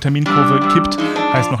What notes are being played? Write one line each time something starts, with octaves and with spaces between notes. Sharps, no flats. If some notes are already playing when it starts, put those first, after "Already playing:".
C3 G3 D4
C3 G3
G#2 F3 G#3 D#4
D4
F3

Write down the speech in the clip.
Terminkurve kippt, heißt noch